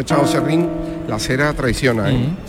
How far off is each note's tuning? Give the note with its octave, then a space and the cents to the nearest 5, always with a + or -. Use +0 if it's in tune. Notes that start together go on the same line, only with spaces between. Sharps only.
E3 +0 D#4 -30 F5 +0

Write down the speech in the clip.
echado serrín, la cera traiciona, ¿eh?